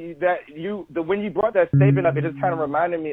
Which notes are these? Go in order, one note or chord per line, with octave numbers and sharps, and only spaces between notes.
C#3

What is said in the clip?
that you the when you brought that statement up, it just kind of reminded me